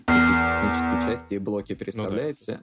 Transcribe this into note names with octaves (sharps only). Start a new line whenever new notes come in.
E2 A#4 F6 C7